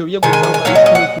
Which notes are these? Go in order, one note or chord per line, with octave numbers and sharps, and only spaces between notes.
D#3 G#3 G#5
G#5
G#5
G#5
A#2 F#3 C#4 F5
D#5
D#5
F#5